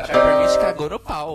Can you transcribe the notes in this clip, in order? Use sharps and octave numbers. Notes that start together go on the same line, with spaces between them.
C4 D#4 G4 D5